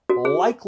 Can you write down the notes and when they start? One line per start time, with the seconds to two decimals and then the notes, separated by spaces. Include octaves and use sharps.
0.10 F#4
0.25 G#4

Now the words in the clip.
like